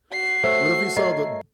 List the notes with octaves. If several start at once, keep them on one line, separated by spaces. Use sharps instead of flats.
F#4 C7
A3 C5 C#5 E5
A3 A#4 C#5 D#5